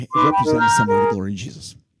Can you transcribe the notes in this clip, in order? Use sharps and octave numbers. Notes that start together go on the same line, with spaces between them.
D#4 B4 C6 D6
G5 B5
D#4 A#4
A#5 F6 G6
G#4 A#4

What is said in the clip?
represent in some way the glory of Jesus.